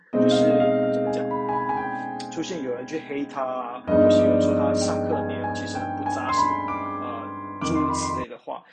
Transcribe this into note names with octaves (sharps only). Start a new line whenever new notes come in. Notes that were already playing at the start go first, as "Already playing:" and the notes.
B2 G#3 C4 D#4 D#5
F5
D#5
D#5
F5
F5
G#5
B5
G#5
B5
G#5
G5
G2 F3 G#3 B3 D#4 D#5
D5
D#5
G5
G#5
G#5
G5
G#5
C6
B5
D6
F2 C3 D#3 D6
C6
B5
C6